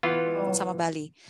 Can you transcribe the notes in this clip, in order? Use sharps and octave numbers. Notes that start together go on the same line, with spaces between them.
E3 B3 F4